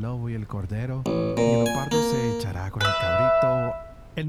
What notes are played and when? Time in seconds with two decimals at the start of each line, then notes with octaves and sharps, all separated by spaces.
1.06 A1
1.37 A#2
1.66 G#5
1.91 A#3
2.81 B4 E5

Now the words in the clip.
lobo y el cordero, y el opardo se echará con el cabrito, el